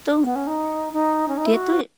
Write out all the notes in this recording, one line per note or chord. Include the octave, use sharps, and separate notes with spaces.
B3
C#4
D#4
D#4
C#4
D#4
E4
F#4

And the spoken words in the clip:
tuh dia tuh